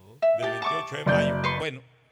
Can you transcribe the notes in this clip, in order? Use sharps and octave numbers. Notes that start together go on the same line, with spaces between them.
E5
G4 A5
A5 C#6 D6
F#1 D5 G6
B4 C6 C#6